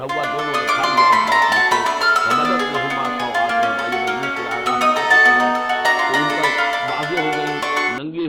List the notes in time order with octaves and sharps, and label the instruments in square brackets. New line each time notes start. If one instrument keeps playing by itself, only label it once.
[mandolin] F4
D4
A4
D4 D#6
F4 D6
D4 C6
A4 C6
A3 B5
D4 A#5
A4
F#4 A5
A3 B5
D4 E6
A4 F6
F#4 E6
B3 E6
D4
G#4
F4
B3
D4
G#4
F4
A#3
C#4
A4
F#4
A#3
C#4
A4
F#4
B3 E6
D#4 D#6
A4 A#5
F#4 A5
B3
D#4
A4
F#4
D4 A#5
F4
D4 A#5
A4
D4 B5
F4
D4
A4
D4
F#4
D4
A4
D4 C#6
F#4 C#6